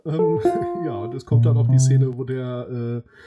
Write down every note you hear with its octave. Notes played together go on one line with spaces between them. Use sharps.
A4
F4
A#2
C3